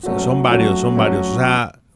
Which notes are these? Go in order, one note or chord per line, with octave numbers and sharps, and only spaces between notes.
F#3 A3 C#4 F#4
F#3 A3 C#4 F#4
F#3 A3 C#4 F#4